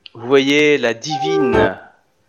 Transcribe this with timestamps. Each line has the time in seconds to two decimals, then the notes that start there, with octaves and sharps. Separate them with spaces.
1.10 G5
1.23 G4
1.53 A#1 A4 G6